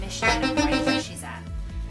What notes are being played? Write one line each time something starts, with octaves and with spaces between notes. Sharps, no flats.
A3
A#3 D#4
C4
D4
C4
C4